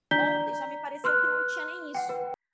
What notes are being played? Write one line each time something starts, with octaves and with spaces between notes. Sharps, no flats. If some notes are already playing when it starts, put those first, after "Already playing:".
D4 D5 A#5 G6 B6 G7
B4 C6 F6 F#6
F#5 G5
B4